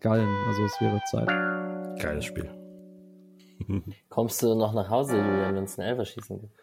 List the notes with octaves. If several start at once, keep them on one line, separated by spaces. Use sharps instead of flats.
B4
G5
F#3 D4 F5
F3 F#3 C#4 D5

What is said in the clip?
Gallen. Also es wäre Zeit. Geiles Spiel. Kommst du noch nach Hause, Julian, wenn es ein Elferschießen gibt?